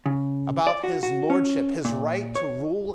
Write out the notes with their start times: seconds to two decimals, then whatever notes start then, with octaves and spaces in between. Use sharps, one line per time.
0.06 C#3
0.67 D5
0.84 F#4
1.03 F#4
1.30 C#4
1.85 A#2
2.35 C#5